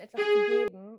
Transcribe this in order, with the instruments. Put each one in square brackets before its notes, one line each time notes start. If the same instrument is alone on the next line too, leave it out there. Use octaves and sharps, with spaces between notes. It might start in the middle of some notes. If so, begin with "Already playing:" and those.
[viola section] G#4